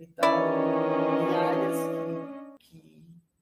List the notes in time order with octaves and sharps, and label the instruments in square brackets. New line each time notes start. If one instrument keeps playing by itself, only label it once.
[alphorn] D#3 [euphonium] E3 [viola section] C#4 D4 D#5 [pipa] E4 D5